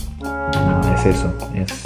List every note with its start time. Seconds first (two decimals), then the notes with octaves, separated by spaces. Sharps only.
0.21 C#3 C#4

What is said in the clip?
es eso, es